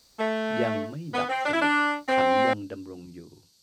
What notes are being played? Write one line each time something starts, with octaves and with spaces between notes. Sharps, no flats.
A3
B3
C4
D4
E4
D4
C4